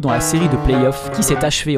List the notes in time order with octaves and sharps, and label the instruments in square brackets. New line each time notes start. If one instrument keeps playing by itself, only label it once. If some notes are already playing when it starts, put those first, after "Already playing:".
[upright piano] D#3 [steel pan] B4 E5 G#5
[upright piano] D3
[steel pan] G#4 C#5 F5
[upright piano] C#3
C3
C3
[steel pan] F#5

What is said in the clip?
dans la série de playoffs qui s'est achevée